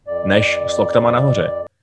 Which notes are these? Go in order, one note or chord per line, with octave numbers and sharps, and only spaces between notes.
F2 D5